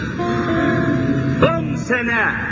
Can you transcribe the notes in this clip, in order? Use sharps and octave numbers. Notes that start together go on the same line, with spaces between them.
C3 F4
E4
E3 A#3 F4
C3
E3 A#3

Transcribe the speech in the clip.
10 sene,